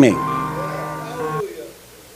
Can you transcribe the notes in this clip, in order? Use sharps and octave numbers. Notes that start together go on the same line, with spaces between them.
C2 C3 D#3 C6
D6
D#3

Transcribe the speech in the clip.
me?